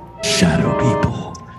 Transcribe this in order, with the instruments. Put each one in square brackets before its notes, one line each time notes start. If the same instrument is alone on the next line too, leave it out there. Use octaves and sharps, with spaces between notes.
[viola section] G3 G#4 E5
[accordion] D#4 D5 C6 [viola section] G#4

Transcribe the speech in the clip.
shadow people